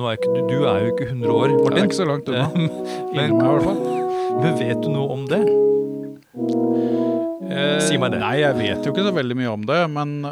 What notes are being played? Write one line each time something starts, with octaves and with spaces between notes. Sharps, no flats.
F#3 A#3 E4 B4
C#3 G#3 D#4 A#4
A#4
F#3 B3 D#4
F#4
C#3 E3 B3 E4
F#4
A#2 G#3 D#4
G#4
C#3 G#3 D#4 G#4
B2 A#3 E4
E4
F#3 C#4 E4
F#4
B2 G#3 D#4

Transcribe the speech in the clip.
Er ikke, du, du er jo ikke 100 år, Martin. Jeg er ikke så langt unna. Men- Inni meg, i hvert fall. Men vet du noe om det? Eh, Si meg det. Nei, jeg vet jo ikke så veldig mye om det, men,